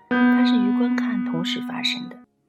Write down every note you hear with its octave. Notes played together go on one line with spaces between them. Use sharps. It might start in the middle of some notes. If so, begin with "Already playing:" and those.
B3 G6